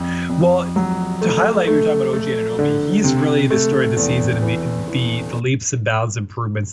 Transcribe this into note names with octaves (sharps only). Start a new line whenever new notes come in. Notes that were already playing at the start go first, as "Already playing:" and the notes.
Already playing: F2
F2
F#3
A3
A3
A3
D3
C3
A3
E2
E3
E3